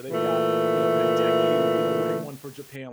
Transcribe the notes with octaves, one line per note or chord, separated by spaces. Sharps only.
A#2 E3 A3